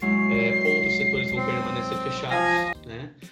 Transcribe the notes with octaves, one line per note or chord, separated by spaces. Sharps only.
F#3 G#3 E4 C7
C4
F3 F5 G#5 A#6